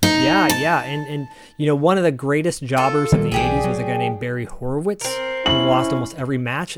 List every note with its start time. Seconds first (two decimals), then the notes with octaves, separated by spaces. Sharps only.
0.03 D#4
0.49 A5
2.77 F4 A4
3.12 D#3 G3 A#3
3.32 B1 E3 D4 G4 G#4
3.64 F#3
5.01 C4 A#4
5.46 C#4 E4 F#7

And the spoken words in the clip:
Yeah, yeah, and and you know one of the greatest jobbers of the '80s was a guy named Barry Horowitz who lost almost every match.